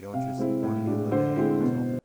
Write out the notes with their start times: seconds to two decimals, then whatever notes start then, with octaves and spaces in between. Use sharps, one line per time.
0.13 C3 F5
0.38 G#3 C4 E4
0.63 A2
0.87 G#3 D4
1.11 D3 C5
1.36 G#3 C4 E4
1.61 B2